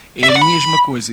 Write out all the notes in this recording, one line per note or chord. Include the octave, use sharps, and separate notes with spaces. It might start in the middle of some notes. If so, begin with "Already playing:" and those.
E5
D5
F#5
B5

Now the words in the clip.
É a mesma coisa.